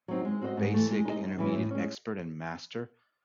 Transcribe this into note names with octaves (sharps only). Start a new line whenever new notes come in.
F#3 C4 D#4
G#3
C4 F#4 C5 D#5
G#2
E3 A3
G#3
D#4 G#4 D#5
F#2
E3 G#3 C#4 E4
A2
G#3 C#4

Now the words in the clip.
basic intermediate expert and master